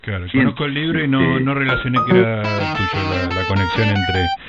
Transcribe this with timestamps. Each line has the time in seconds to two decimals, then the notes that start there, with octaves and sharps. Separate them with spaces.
1.69 F6
1.96 D#6
2.10 F#3
2.44 E4
2.60 D#3
2.75 A4
2.94 D#3
3.12 C4
3.31 A4
3.56 A#4
3.76 D4
3.96 F#5
4.15 G5